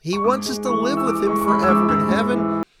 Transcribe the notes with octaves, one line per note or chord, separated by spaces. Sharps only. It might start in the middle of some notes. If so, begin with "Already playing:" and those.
C#6
G#2 D6
G#3
E3 C#6
E3
E6
E3 D6
G#3 C#6
C#6
G#3 B5
E6
G#2 D6
G#2 E6
G#2
E3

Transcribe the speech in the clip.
He wants us to live with Him forever in heaven.